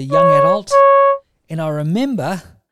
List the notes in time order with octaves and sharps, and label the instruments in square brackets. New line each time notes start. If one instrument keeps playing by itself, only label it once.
[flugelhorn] C#5
C#5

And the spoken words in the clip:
young adult. And I remember